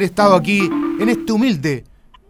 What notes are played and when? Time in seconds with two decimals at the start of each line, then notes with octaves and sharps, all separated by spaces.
0.18 D3 A3 D4
0.60 E4
0.71 D4
0.83 E4
1.01 E4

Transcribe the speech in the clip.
estado aquí en este humilde,